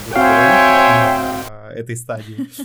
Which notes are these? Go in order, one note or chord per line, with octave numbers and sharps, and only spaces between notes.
C4 F#4 C5 C#5 E5 F5 G5 G#5